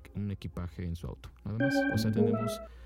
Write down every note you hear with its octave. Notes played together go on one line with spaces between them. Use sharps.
C#4 G5
A2
G#3 A#3
E5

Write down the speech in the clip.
un equipaje en su auto, nada más. O sea, tenemos